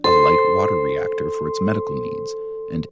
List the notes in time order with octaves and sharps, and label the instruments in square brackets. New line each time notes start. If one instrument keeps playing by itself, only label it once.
[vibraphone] A4 [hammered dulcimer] C5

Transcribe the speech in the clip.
a light water reactor for its medical needs and